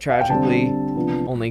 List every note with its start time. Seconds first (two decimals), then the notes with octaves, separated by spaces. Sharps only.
0.10 F5
0.21 G5
0.30 D3 G3 C4 A5
0.96 C3 F3 B3 D4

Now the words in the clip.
tragically only